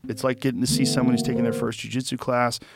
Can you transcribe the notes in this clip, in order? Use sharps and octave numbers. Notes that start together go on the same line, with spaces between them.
C4
D3 E3 A3 B3
A#3 F#4
A#4 C5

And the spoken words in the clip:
It's like getting to see someone who's taking their first jiu-jitsu class